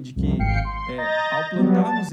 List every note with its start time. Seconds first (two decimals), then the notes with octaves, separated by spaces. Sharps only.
0.16 C2 F2
0.39 G#1 F5 G5 C7 C#7
0.65 C6
0.98 D#5 A#5 G6 A6 A#6
1.56 F#3 G3 B3
1.82 A5 A6